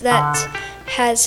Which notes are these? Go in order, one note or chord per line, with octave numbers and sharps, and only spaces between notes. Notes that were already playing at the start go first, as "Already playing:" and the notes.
D3
A4
G4
C5